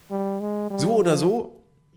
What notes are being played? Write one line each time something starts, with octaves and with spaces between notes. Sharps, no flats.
G3
G#3
G3
F3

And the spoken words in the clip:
So oder so,